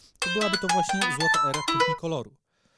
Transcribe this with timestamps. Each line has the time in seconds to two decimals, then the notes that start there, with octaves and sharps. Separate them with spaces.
0.22 C5
0.41 E4
0.53 F#6
0.69 G#5
0.89 G5
1.01 B3
1.20 A5
1.34 E6
1.54 C6
1.68 E4
1.80 B4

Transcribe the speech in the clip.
to byłaby to właśnie złota era technikoloru,